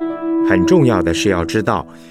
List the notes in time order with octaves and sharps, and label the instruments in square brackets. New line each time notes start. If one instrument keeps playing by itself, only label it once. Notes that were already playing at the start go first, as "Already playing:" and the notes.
Already playing: [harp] E4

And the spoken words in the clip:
很重要的是要知道，